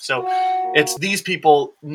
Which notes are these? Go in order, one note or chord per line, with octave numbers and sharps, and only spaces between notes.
F4 F#4 F#5
A#3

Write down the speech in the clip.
So it's these people,